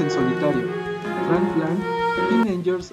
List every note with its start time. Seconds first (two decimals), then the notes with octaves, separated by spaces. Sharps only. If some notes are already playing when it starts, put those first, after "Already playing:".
Already playing: D#3 F#4
0.11 F3
0.68 G#4
1.05 G#3 F4
1.18 F#3
1.30 F3
1.42 F#4
1.80 A#4
2.17 F#3